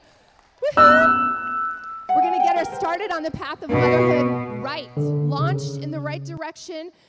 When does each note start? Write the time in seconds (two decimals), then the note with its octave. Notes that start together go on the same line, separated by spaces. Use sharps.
0.77 E6 F#6
2.09 F#5
2.22 G#5
2.40 G5
2.56 A#4
2.72 C5
3.68 B2
4.97 D3
5.39 C#3